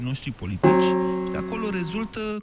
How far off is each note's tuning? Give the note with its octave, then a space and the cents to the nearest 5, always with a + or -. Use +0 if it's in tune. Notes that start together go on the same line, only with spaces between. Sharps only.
F#3 +0 C4 +30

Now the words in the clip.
noștri politici și de acolo rezultă